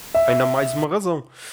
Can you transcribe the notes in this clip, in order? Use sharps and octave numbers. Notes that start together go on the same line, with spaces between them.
E5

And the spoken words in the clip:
ainda mais uma razão